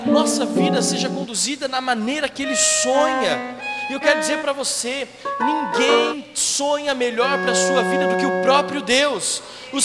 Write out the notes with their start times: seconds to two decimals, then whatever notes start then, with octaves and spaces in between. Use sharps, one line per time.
0.05 A3 A#3 D4 D5
0.55 F3 F#3 C4 F#4 G#4 C#5
2.44 D#5
2.94 C4
3.28 B3
3.60 G#5
4.02 D#4
5.25 C#5
5.40 B4 A5 A#5
5.72 G#4 A#4 A#5
5.88 A#3 F#4 D5
7.22 F#3 C#5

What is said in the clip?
nossa vida seja conduzida na maneira que Ele sonha. E eu quero dizer para você: ninguém sonha melhor para a sua vida do que o próprio Deus. Os